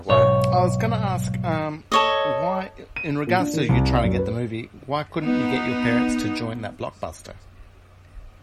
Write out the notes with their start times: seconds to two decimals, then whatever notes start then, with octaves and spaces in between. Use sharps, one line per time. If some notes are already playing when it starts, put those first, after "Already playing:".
0.09 B1 G#2 C#5
1.92 A4 C#5 D#5
2.96 D#7
3.27 A#2
3.39 D4
3.53 D#3
3.69 C2
3.92 D5
4.04 F#2
4.18 B4
5.24 B3 D#4